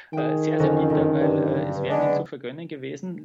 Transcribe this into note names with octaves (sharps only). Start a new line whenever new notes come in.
D#3 G#4 G5
F2 D3 F#3 C#4
F#1
G2
G#3 B3 D4